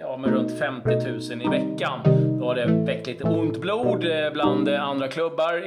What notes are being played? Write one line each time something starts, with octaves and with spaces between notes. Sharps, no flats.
B2 A3 D#4
B2 A3 D#4
C3 D#3 G3 D#4
C3 D#3 G3 D#4
A2 E3 A3
A2 E3 A3
B2 G3 D#4
B2 G3 D#4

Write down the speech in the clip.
ja men runt 50 000 i veckan. Då har det väckt lite ont blod eh, bland andra klubbar